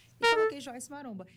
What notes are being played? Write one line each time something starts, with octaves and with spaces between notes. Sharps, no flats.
A#4
A4